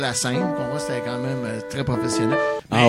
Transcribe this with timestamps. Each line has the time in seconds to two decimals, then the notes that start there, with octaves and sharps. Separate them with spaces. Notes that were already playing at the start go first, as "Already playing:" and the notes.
Already playing: B4
0.34 B3
0.41 D4 B4
1.94 E4 A4
2.12 E4
2.32 D5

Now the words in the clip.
la scène. Qu'on voit, c'était quand même euh, très professionnel. Ah